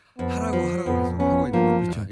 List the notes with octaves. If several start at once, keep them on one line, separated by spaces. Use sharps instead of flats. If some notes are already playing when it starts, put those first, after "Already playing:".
F2 B3
F3
F2 B3
B3 C#4
F3 A#3